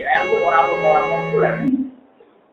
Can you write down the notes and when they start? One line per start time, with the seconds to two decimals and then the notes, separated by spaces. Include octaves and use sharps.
0.16 D2 G#4 C#5
0.72 E3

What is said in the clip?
Ilmu ora ora populer.